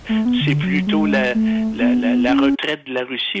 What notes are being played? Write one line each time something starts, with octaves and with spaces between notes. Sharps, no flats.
A3
B3
D3
F#3
G#3
A3
B3
B3
C#4